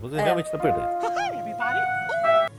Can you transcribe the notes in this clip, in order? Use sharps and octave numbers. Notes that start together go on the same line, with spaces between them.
D#5
F4
F#5
G4 E5